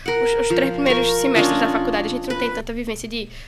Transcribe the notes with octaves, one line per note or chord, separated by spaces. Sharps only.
A#4 F#5
F3
A#4 C#6
C#4 D4 F4 D#5
B4